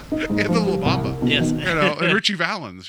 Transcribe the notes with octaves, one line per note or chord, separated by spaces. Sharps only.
D#4
G#2
F3
G3
C2
C2
B2
D#3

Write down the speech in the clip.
and the La Bamba. yes. You know, and Ritchie Valens.